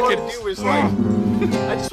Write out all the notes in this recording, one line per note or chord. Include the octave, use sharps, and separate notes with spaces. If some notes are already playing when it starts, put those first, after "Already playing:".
Already playing: A#3 D4 G#4 C5
G#2
G2
A#2
G#2
A#2
C3 F3 G#3 C4 G4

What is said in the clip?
want to do is like, I just